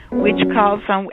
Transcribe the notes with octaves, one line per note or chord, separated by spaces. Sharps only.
B3
C#4
F#3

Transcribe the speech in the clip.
which calls on.